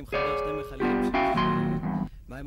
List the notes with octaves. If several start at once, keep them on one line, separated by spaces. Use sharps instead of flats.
G#4 C#5 D5
G3 B3 F4 G4
C#4 E4 F#4 F5 G5
D#2 A#2 F#3 C6
E2 G2